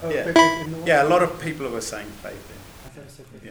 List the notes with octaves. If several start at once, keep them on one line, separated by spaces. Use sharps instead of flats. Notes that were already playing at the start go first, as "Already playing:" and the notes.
E4 B5